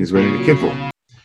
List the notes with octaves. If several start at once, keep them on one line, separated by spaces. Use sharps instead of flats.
A#2 C#3
F#3
B1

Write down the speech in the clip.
he's wearing a kittel?